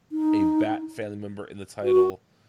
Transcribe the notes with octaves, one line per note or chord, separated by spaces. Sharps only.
D#4
F#4